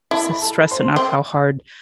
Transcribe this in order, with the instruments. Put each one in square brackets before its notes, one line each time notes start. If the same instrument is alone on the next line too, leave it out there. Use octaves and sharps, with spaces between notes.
[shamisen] E4 [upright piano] A4 A5
[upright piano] B5
A4 A5
C5 C6
[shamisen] C4